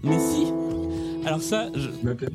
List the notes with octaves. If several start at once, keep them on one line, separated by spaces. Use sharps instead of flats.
D2 E3 C4 E4 A4 F#5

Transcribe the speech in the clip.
Mais si. Alors ça, je,